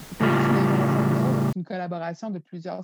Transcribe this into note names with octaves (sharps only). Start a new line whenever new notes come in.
A2 C#3 G3 F4